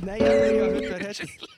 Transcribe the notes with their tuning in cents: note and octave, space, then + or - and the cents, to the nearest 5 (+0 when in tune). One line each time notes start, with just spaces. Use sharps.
A3 +0 C4 -35 C#5 +35